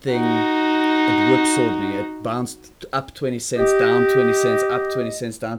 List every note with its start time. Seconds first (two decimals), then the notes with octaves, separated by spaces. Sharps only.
0.12 D#4 F#4
3.58 G4 D#5